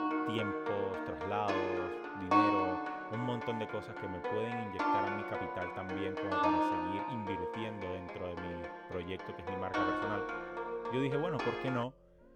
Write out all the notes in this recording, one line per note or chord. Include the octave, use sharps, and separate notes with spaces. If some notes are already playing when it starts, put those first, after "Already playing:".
Already playing: A#3 D#4 F#4
D#3
D#3
A#3
D#3
A#3
D3 F4 G#4
A#3
D3
F#3 D#4 F#4
D3
F#3
D3
D3
F3
D3
B3
B3
F#3 D4 F4
F#3
B3
F#3
D#3
D#3
D4
F3 D#4
F3
F3
A#3
F3
F3
G#3
F3
F3
G#3
F3
B3
F3 D#4 F#4
A#3
F3
A#3
A#3
A#3
F3 F4 G#4
F3